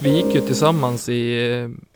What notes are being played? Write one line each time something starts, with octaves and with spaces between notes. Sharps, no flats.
G#3 C#4 A#4 C5 D5